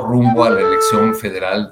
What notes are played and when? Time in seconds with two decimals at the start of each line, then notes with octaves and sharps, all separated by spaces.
0.24 G5
0.36 E4
0.48 A#4
0.60 A4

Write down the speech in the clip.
rumbo a la elección federal